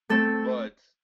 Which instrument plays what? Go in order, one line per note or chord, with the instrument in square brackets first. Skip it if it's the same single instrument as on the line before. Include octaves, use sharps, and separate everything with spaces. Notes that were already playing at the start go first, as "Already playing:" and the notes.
[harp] A3 C4 A4